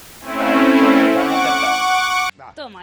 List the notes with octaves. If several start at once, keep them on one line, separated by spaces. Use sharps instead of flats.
A3 C4 C#4 E4
F#5 C#6 D6